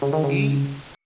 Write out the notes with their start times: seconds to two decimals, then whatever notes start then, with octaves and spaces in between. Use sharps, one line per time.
0.02 C#3
0.13 D#3
0.24 C#3